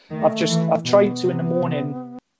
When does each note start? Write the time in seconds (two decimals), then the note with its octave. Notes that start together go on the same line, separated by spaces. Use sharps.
0.10 D#3 A3
0.48 E3
0.85 B2 B3
1.23 C3
1.60 C3